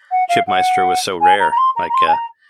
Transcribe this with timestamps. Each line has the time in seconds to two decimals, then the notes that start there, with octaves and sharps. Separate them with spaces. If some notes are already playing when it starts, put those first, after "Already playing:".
0.11 F#5
0.29 F5
0.47 F#5
1.21 G#5
1.40 A#5
1.52 A#5
1.58 C6
1.76 A#5
1.90 A#5
1.94 C6
2.07 G#5
2.13 A#5